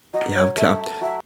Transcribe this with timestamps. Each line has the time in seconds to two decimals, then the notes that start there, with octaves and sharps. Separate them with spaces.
0.14 F#3 D#5
0.36 C#5
0.57 A3 E5
1.01 F#3 E5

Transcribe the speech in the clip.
ja klar,